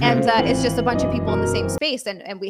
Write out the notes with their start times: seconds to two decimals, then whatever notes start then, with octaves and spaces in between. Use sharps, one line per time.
0.04 A3 F4 C5
0.38 G#1 E3 C4 F#7
0.92 E1 F#2 E3 D4 D#5
1.27 B2 A#4
1.60 E3 C4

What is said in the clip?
and uh, it's just a bunch of people in the same space, and and we